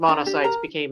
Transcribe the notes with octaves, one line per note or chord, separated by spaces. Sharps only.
D4 A#5
G4
A#4 A#5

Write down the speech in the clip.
monocytes became